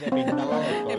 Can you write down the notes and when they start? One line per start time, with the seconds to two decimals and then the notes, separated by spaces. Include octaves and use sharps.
0.12 C4
0.32 D4
0.51 A#3
0.71 G#4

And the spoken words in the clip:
de pintarlas del En color.